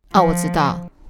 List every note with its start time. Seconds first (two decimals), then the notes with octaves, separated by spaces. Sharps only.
0.13 F3